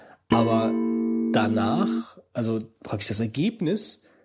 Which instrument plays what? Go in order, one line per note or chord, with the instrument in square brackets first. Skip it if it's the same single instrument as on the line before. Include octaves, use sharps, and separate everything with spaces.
[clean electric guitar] A#3 E4 G4 A4 B5 C6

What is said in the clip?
Aber danach, also praktisch das Ergebnis,